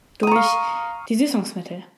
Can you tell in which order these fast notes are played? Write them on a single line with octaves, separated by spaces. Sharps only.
D#6 A#5 C#6 F5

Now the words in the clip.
durch die Süßungsmittel.